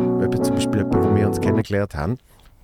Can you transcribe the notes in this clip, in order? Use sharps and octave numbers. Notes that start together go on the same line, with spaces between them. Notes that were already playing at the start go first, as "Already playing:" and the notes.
Already playing: B2 F#3 C#4 F#4
B2 A3 C#4
F#2 E3 B3 F#4 A4
B2 A3 E4 A4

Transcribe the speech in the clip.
äh, zum Beispiel jemand, wo wir uns kennengelernt haben,